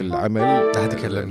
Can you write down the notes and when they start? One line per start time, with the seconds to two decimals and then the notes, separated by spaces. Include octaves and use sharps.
0.11 F4
0.40 A3 E4 G4 A4 D5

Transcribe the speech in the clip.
العمل لا أحد يكلمني.